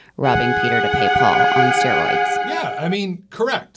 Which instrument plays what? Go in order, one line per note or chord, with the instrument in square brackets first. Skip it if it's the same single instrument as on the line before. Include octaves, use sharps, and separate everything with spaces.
[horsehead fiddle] G#4 F#5